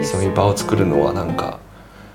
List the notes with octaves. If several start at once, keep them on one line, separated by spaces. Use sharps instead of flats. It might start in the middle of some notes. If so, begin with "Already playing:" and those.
Already playing: A3 B4
G#3
F3
F4
C4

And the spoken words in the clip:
そういう場を作るのはなんか